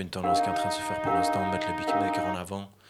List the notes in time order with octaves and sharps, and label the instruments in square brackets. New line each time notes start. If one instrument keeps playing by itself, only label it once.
[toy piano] D4 G4 A#4 F5 [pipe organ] D#4
[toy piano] D4 G4 A#4 F5
D4 G4 A#4 F5